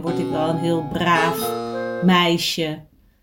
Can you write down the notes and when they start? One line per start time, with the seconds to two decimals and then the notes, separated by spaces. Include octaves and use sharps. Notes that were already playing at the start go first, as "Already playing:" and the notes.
0.07 B2 C#4 F#4
0.30 G#5
1.15 C4 G#4 A4 E5
1.38 A#2 A#3 D#6
1.73 C5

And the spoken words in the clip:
word ik wel een heel braaf meisje